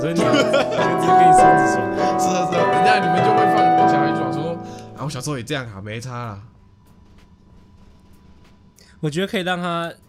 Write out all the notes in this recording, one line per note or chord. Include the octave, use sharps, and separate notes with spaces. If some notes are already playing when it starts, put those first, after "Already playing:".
Already playing: E3 D4
B2 A3 C4
C3 F#3 A3 C4 E4
F#4
A2 G3 C4 C5
D3 F#3 B3
E5
D3 G3 B3 D5
F#5
G5
F#5
C3 E3 B3 E5
D5
F#5
A2 G3 B3 G5